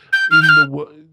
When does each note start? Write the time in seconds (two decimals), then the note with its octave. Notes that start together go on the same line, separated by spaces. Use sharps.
0.12 G6
0.31 F6
0.42 G6
0.48 F6